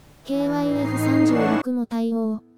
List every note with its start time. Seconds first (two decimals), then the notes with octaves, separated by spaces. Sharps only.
0.22 E3
0.60 A2 D#4 C7
1.19 E3 C#4 D4 F#5 C#6 E7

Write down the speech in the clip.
KYF36 も対応。